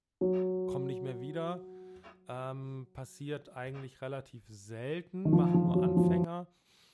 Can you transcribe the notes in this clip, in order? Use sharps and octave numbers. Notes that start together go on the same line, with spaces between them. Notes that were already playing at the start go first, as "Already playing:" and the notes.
F#3
D#3
F3
F3
F#3
F3